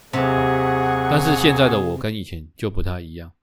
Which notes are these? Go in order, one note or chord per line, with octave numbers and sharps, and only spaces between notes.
D#2 C3 F#3 G#4 F#5 C#6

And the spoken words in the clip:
好，但是现在的我跟以前就不太一样。